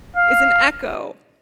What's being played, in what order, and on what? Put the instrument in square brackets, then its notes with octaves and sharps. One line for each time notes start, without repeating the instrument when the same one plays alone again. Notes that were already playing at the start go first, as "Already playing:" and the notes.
[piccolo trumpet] F5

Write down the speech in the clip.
is an echo,